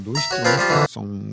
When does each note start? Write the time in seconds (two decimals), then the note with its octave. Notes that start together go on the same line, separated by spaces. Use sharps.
0.15 E5 A#5
0.31 F#4 C#5
0.45 F3 C4 F4 A#4 B4 C#5
0.58 F3 G3 F4
0.70 F2 A#2 D3 E3